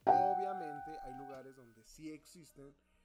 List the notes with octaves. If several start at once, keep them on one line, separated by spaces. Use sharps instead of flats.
F#5 G5